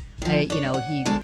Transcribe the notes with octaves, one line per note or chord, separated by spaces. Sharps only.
D#3 F3
D4 C#5
F#5
D2 B2 G#3 D4 A5